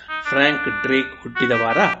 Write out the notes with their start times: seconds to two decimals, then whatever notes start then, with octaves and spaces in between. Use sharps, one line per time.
0.09 D#4
0.25 D4
0.41 D4
1.36 F#4
1.52 G4
1.69 G4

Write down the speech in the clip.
ಫ್ರಾಂಕ್ ಡ್ರೇಕ್ ಹುಟ್ಟಿದ ವಾರ